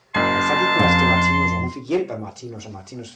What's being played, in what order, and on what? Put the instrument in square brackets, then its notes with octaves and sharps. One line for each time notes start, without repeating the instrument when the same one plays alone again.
[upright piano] F#1 F#2 C7 [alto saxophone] A5 [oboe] C6
[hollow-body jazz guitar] F2 G#2